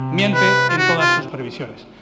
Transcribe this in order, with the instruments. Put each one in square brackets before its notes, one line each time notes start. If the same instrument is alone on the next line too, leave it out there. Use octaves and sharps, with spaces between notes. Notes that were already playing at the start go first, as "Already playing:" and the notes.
Already playing: [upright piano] C3
[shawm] B4
F4
F#4
F4